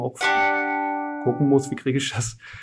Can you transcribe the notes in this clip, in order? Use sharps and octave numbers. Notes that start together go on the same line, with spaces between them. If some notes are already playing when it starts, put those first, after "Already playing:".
D4 G4 F#5